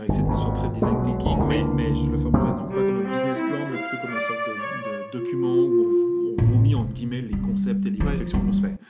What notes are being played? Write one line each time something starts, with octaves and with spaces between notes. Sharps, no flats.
G1
G#1 F2 B2
B1 B2 F#3 G#3
D1 C#2
C#2 D3 E3 A#3
C3 F#3 G3 C4
G3
C4
E4
F5
D5
C#5
F4
A1
C3
G3
F3
G3